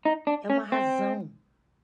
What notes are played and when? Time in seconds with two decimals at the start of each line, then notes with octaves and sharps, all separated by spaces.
0.05 D#4
0.27 D4
0.50 C#4
0.72 C4